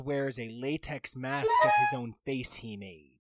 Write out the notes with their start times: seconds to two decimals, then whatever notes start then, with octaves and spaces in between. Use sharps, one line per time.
1.43 A4
1.49 A#5
1.54 B5
1.60 D#5
1.66 G#5